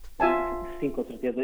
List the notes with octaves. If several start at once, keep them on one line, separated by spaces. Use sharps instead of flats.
F4 E5 G#5 A5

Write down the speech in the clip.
Sim, com certeza.